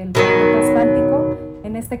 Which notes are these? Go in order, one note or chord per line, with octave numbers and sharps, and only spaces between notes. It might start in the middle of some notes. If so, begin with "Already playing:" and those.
B2 D#3 F#3